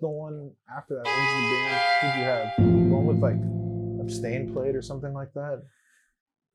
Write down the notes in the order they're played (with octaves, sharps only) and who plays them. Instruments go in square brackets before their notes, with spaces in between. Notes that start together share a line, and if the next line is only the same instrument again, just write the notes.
[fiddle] G#4 B5
G4 F5
[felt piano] A1 F3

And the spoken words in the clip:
The one after that. What was the band? Who'd you have? The one with like Abstain played or something like that.